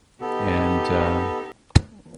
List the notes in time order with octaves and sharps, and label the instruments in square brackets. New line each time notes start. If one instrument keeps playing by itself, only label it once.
[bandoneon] B3 A4 [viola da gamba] D#4 G4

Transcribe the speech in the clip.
and uh,